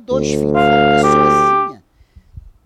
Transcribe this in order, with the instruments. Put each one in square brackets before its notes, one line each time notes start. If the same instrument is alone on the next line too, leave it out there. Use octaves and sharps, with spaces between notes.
[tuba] D2
[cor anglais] F5
G4